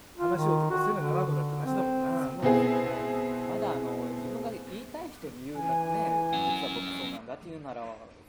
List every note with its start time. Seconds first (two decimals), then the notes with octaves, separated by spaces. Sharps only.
0.18 F4
0.36 D#3
0.71 F#4
0.97 D3
1.27 D3
1.65 C4
2.42 B2 B3 C4 E4 G#4
5.56 E3 G#5
6.33 C#4 F#5